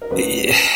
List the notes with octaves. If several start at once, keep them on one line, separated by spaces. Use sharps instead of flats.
A#4
C#2 C#3 F#3 B4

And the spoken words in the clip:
it